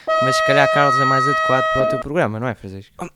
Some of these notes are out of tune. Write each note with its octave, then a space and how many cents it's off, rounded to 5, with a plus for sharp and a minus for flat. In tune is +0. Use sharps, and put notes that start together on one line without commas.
D#5 +40